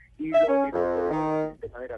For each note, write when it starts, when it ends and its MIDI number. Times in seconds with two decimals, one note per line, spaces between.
0.33 0.44 76
0.47 0.66 61
0.73 1.09 41
1.10 1.44 51